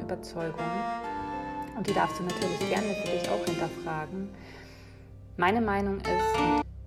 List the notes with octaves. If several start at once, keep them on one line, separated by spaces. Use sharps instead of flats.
G3 B4
A#3 F5
G2 A5
D#3
A3
G#4
G3
D#5
F3
F3
F4
A4
F#5
A#3 D4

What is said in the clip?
Überzeugung, und die darfst du natürlich gerne für dich auch hinterfragen. Meine Meinung ist, und